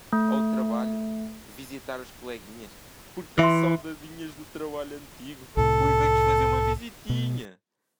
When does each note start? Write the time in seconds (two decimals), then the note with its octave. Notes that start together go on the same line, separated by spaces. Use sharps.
0.13 A3
3.39 E3 E5 C6
5.57 C2 A2 C3 A4
7.10 B2